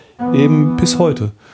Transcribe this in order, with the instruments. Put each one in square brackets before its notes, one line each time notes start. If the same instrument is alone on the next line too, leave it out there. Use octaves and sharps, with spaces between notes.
[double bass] E3 B3